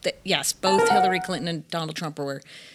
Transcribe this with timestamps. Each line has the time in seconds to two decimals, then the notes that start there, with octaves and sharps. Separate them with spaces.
0.67 A5
0.78 A#4
0.90 F#5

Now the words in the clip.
Yes, both Hillary Clinton and Donald Trump were